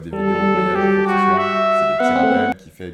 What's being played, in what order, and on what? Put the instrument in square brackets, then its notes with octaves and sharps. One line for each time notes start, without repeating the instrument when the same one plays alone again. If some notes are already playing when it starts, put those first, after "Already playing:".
[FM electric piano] G3 [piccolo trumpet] A4
[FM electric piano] G3
F#3
[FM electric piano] G3 [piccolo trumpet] G4
[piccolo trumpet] F#4
E5
[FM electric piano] B3 [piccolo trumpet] F#5
[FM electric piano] C4
A3
B3